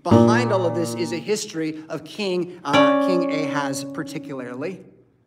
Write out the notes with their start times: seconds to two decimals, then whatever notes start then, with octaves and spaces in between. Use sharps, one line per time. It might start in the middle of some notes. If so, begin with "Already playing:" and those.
0.11 A#2
2.73 C#4 D5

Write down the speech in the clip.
Behind all of this is a history of King, uh, King Ahaz, particularly